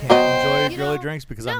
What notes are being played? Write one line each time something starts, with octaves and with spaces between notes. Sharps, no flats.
F#3 B3 C5 D#5 G5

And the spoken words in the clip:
can't enjoy You girly know, drinks because no.